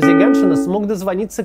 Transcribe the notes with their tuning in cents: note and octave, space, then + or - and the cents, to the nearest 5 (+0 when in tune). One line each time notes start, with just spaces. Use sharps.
C#4 +0 E4 +0 A4 +0